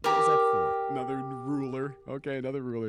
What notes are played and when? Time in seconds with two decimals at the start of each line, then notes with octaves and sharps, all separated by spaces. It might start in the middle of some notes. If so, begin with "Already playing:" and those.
0.04 G4 A#4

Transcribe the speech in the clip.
What was that for? another ruler. Okay, another ruler